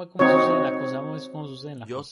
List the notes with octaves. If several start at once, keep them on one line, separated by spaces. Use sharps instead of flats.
C4 D#4 F#4 C#5